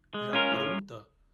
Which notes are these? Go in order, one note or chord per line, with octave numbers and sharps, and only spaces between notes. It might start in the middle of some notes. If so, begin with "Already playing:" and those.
G#3
C#4 F4 A#4
A2